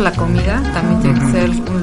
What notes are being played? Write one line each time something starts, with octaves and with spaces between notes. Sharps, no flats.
A#2
C#2
A3
A#3